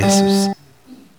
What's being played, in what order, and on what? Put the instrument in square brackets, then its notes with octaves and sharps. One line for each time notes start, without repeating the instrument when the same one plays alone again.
[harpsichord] G3